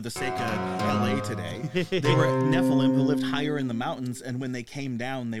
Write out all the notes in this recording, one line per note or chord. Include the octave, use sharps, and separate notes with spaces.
F#2
G#2
F#2
G#2
C3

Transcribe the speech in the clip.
the sake of L.A. today. they were Nephilim who lived higher in the mountains, and when they came down, they